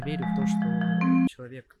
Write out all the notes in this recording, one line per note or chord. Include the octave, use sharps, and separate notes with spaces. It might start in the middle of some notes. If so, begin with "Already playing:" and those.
F3
G#3
G#3
F3
F3
C4